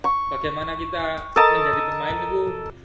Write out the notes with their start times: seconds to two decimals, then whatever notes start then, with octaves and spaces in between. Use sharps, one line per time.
0.04 C#6
1.36 A4 A#4 D#5 A5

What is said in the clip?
bagaimana kita menjadi pemain itu